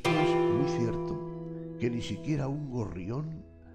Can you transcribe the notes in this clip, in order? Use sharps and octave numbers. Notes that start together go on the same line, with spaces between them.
E3 F4 G4